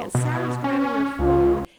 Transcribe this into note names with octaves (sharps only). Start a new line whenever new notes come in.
B2
C#4
C#2 F4